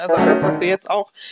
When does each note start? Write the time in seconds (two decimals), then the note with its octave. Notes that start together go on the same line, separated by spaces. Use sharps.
0.09 E3
0.17 F#3 A3 C#4
0.26 D#3
0.42 D3 D#3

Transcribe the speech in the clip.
Also alles, was wir jetzt auch